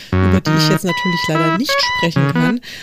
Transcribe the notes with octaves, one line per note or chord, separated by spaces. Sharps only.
F#2
D#3
B5
E4
C#5
B5
C#3
B3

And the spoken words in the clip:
über die ich jetzt natürlich leider nicht sprechen kann.